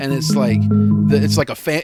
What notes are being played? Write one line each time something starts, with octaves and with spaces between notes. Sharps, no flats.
D#3
G#3
G#2
G#3
D#3
G#2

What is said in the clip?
and it's like the, it's like a fan.